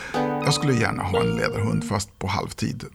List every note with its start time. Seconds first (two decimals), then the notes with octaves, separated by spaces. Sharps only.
0.14 D3 B3 G#4 B4 G5
0.42 D#6
1.14 A#3 F6